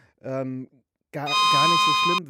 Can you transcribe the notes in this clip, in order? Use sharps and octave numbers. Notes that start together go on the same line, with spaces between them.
C6 D#6